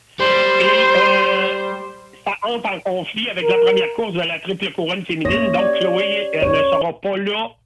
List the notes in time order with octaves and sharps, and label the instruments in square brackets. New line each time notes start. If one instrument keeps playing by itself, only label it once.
[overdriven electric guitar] G3 [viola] C5
[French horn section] A#4
[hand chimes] A#3 A#6 [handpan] C#5
[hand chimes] G4 D5
[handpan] C#5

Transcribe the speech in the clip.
Et euh, ça entre en conflit avec la première course de la triple couronne féminine. Donc, Chloé euh, ne sera pas là